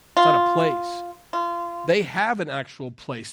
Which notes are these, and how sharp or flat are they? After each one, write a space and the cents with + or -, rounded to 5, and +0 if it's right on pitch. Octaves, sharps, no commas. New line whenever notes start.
F4 +0
F4 -25